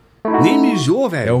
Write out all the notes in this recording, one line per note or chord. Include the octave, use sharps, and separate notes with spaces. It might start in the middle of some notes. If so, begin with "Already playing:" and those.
A3 D#4 E4 F#4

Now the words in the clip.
Nem mijou, É, velho.